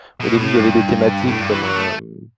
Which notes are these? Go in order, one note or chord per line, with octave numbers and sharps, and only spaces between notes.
B2
A2
G2
A2
G2
E3
F#3
A3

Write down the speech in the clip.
Au début, il y avait des thématiques comme, euh,